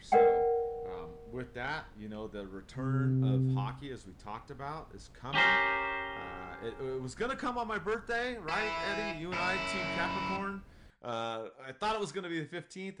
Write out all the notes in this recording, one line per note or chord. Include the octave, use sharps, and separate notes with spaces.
A#4 B4 D5 D#5 F#5 G5
C3
C#4 G4 A#4 C5
E4 B4
F#2 E4